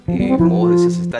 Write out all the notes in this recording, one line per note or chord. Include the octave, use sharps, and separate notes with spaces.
F3
C4
G3 B3
C4
F3 E4
F4